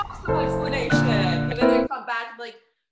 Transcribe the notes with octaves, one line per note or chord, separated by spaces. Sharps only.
F#1 A4 C5
A#2 D3 F#6
A#3 C4 E4 A#4 B4